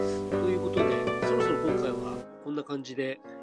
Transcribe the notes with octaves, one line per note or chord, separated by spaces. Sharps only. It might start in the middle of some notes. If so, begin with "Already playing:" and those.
Already playing: G2 G3 B3 E5
G2 G3 B3
B2 A3 D5
D5
D5
B2 A3 B4
A4
B4
B2 G3 B3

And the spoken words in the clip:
ということで、そろそろ今回はこんな感じで、